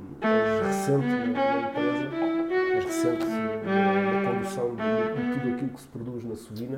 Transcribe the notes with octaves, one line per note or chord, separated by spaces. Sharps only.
A3
G3
B3
C#4
D4
E4
F#4
E4
A3
G3
A3
B3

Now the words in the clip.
és recente na, na, empresa, és recente na, na condução de, de, de tudo aquilo que se produz na Sovina,